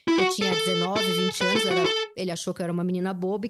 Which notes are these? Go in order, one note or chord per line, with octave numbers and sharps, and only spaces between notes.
E4
F#4
A4
A4
A4
B4
A4
F#4
A4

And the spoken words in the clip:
eu tinha 19, 20 anos, era, ele achou que eu era uma menina boba e